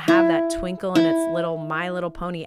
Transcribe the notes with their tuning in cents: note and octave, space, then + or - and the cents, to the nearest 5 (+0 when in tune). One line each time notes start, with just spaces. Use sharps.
E4 +15
E4 -5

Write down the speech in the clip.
have that twinkle in its little My Little Pony